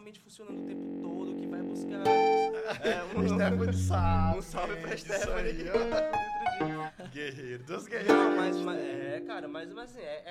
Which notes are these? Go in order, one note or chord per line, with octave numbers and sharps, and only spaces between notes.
F#1
A4 G5
F#2
A#3
D#4
G#5
F#5
D#3
D4 F4 G4 A4 B4